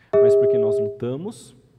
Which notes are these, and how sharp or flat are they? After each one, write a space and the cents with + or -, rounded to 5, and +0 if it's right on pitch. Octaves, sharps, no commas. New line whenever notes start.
G#4 -45 E5 -45